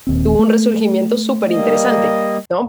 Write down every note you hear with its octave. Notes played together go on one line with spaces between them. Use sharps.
D#1 D#2 C4
A3
G3 A#3 D#5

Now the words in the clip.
tuvo un resurgimiento súper interesante, ¿no?